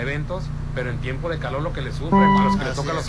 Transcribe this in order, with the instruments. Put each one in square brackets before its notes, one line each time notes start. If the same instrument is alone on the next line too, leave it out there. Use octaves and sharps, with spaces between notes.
[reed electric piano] G3 [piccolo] B5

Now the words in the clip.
eventos, pero en tiempo de calor lo que le sufren, a los que les es, los